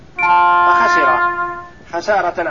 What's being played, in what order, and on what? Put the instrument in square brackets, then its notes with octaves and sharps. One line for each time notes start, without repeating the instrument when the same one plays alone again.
[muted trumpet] F4 [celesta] A5 D7
[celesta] A6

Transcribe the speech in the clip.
فخسر خسارة